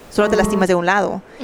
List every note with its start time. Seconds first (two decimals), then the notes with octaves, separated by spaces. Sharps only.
0.20 G#3 A4 E5 A5 C#6
0.31 F#3
0.37 G#3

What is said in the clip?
Solo te lastimas de un lado,